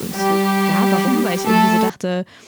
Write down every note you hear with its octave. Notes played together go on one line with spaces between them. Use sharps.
G3 G4
A3 A4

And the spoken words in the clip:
Und ich so, ja, warum? Hm. Weil ich irgendwie so dachte,